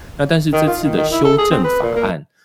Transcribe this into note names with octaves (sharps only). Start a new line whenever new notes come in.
D#3
F4
D#3
D#3
E4
A4
G#4
C4
B4
A#2
A#3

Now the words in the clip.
那但是这次的修正法案，